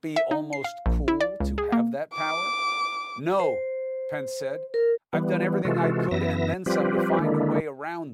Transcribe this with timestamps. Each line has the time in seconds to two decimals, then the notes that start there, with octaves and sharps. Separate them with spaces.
0.16 E5
0.31 D#4
0.53 C7
0.64 F5
0.86 A#1
1.08 E4
1.21 D5
1.40 C#2
1.58 G#4
1.72 A#3
2.14 D6
3.40 C5
4.74 A#4
5.13 E3 G3 B3
5.65 C3 E3 G#3 F4 F#4 A4
6.11 F#2 E3 B3 E5 A#6
6.66 F3 G3 C4 F4 G4 B4
7.19 D3 D#3 G#3 A#3 D4 E4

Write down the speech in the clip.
be almost cool to have that power? No, Pence said. I've done everything I could and then some to find a way around